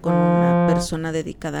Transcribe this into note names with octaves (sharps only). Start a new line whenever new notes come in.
F3